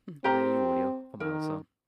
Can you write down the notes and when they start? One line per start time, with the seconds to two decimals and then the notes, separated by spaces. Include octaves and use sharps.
0.24 C4 G4 A#4 A#5
1.20 D#3 A#4